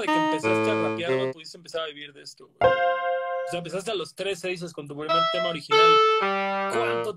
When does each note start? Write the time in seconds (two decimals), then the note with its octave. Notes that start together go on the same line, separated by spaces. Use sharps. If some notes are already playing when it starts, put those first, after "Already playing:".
0.07 D#4
0.43 A2
1.08 C3
2.61 C5 F5
5.09 E5
5.72 A4
6.21 G3
6.72 A#2